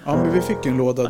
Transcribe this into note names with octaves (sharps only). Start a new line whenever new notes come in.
E2 B2 G3 B3 E4 A#4 C5
G#4 A#4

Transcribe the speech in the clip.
Ja, men vi fick en låda.